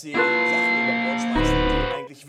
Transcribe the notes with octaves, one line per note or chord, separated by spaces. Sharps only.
A#3 E4 F4 B4 A5 C7
D1 D#4 F#4 B4 C5